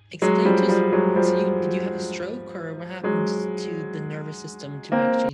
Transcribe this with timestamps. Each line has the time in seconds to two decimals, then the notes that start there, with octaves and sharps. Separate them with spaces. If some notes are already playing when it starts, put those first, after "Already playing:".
0.22 F#3 G#3
0.45 F3 G3
0.68 F3 G3
0.92 F#3 G#3
1.16 F3 G3
3.03 F#3 G#3
4.92 A#3 C4